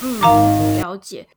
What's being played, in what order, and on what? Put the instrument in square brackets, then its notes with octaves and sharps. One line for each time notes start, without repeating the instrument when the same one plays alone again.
[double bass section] G#1 D#3 [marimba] F5 A#5 D6